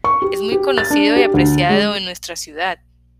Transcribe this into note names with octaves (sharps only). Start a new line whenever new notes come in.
C#6
G4
G4
A6
D4
G4
D2
G#3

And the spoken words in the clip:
Es muy conocido y apreciado en nuestra ciudad.